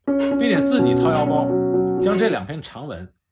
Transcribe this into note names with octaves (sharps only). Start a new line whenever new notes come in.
C#4
C#4
C#4
B2
F#3
C#4
F#3
F#3
F#3